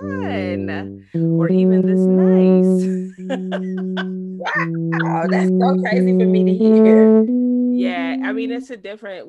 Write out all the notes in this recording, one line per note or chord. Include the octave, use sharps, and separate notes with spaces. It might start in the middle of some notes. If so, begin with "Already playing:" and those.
Already playing: G2
E3
F#3
F#3
F#3
E3
F#3
F#3
A3
B3
C4